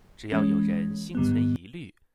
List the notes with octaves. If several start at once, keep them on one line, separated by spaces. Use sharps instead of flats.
E3 G#3 C#4
G#2 D#3 G3 B3